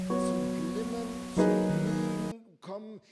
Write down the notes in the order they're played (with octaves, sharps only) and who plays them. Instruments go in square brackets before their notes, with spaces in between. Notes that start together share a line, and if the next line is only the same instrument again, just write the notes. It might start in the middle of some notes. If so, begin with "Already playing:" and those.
Already playing: [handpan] F#3
[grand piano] B3 F#4 C#5
[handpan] F#3 [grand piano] A#3 D#4 G#4 B4 D#5
[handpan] D#3